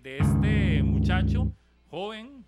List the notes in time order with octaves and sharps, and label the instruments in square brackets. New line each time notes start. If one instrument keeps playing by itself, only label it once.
[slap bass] C#2 G2 D#3